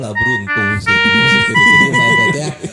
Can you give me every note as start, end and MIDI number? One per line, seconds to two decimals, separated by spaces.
0.16 0.37 82
0.48 0.73 62
0.87 1.49 70
1.55 1.85 83
1.94 2.31 83